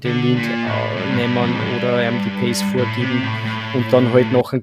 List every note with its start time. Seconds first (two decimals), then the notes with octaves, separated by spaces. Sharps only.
0.05 D3
0.37 A#2
0.67 A2
0.96 G2
1.11 A2
1.19 G2
1.41 F2
1.57 A2
1.64 G2
2.78 A2
3.00 C3
3.23 A2
3.45 A2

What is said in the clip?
den Wind äh, nehmen oder einem die Pace vorgeben und dann halt nach,